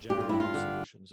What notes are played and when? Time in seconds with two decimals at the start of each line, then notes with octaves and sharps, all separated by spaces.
0.10 G2 G4
0.20 F4
0.29 G2 E4
0.40 F4
0.54 D3